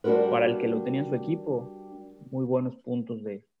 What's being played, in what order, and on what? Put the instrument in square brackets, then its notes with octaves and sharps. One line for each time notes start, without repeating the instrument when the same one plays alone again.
[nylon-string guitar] G3 D4 F#4 A#4 B4